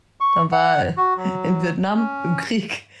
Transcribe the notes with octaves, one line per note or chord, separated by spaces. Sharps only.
C#6
F#5
F#4
F#3
C#4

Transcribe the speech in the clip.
Dann war er in Vietnam im Krieg,